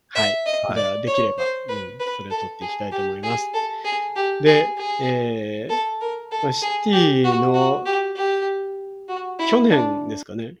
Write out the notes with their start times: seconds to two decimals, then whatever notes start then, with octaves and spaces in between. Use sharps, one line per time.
0.16 E5
0.46 D#5
0.77 D5
1.08 C#5
1.38 C5
1.69 B4
2.00 B4
2.31 A4
2.62 G#4
2.92 G4
3.23 G#4
3.54 A4
3.85 G#4
4.16 G4
4.47 G#4
4.78 G#4
5.70 A4
6.01 A#4
6.32 A4
6.62 G#4
6.93 G4
7.24 F#4
7.54 F#4
7.86 G4
8.16 G4
9.09 F#4
9.39 E4
9.70 D4